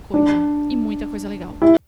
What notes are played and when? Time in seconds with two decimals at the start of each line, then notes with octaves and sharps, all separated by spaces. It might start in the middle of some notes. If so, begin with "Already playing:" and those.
0.14 D4
1.62 E4